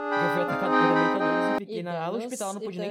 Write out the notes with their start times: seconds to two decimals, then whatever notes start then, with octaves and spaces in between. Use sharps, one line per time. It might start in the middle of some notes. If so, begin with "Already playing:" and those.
Already playing: D4 G#4
0.11 G5 B5
0.47 C4 D#4 G#4 D5 F5
0.72 D#5 G5
0.95 G5 B5
1.19 C4 D#4 G#4 D#5 G5